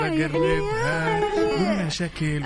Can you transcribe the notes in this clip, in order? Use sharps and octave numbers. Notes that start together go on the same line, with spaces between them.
B4
G#4
A4
G#4
E4
C#4
D4